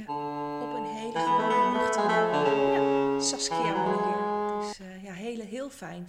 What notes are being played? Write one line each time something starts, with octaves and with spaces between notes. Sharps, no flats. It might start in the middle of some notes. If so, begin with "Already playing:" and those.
D3
E3
B3
A3
B3
A3
G#3
A3
D3
C#3
E3
E3
F#3
G#3